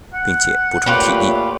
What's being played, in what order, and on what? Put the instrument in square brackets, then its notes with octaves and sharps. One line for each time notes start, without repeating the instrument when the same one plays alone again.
[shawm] F#5
[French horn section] A#2 A3 C#5 [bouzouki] F4 G4 B4